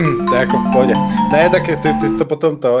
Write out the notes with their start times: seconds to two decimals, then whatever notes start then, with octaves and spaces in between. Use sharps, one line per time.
0.05 F4 D6
0.20 G3
0.27 C6
0.35 F4
0.49 A#3 A5
0.65 G3
0.72 G5
0.80 D4
0.95 D3 A5
1.10 A3
1.17 A#5
1.25 D3
1.31 G5
1.41 D3 A5
1.56 D3
1.71 D3
1.86 A3 G5
2.01 E4